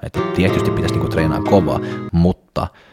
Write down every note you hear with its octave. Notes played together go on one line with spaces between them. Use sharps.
E3 F#3 F4 G4
A2 C3 F3 G#3
A2 C3
G#2
B2 G#3
G#4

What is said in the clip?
Että tietysti pitäisi niin kuin treenaa kovaa, mutta